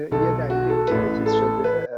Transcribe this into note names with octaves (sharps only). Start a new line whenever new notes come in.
B1 B2 A4
F#4
A4
A1 A2 E3 B4
A4
E3 B4